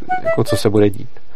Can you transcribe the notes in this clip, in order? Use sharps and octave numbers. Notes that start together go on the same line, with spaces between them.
F#5
E5
D5